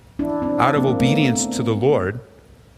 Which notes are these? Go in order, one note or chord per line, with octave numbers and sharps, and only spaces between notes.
D4 E4
C4 D4
A#3 C4
A#3 C4
A3 B3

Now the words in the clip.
out of obedience to the Lord,